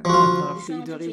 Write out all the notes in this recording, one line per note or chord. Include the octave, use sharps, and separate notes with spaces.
F3 F4 F#4